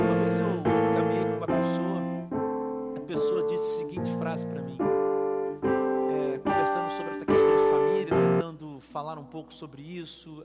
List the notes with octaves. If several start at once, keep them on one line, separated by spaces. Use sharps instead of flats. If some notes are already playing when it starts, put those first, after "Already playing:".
Already playing: A2 F3 A#3 F4
A2 E3 A#3 F4 A4
F3 C4 E4
D3 A3 C4
D3 A3 D4
A#2 F3 A#3
D3 G3 D4 F4
D3 G3 C4 G4
G3 D4 G4
D3 G3 D4 A4
C3 F3 A#3